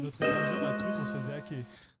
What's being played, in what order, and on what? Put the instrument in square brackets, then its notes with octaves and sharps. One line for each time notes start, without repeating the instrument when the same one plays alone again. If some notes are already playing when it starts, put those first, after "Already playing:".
[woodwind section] F3 G#3 F#4 [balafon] G4 B4 [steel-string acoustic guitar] D#5